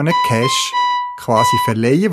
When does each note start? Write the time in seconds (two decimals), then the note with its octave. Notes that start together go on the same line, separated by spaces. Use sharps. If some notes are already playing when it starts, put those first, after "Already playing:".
0.11 B5
0.42 C6
0.73 B5
1.37 B5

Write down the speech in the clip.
einem Cache quasi verleihen,